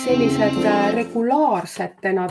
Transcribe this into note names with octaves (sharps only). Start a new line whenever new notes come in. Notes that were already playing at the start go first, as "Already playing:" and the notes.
Already playing: C4
E2 C#3 E3
F3 A3 D4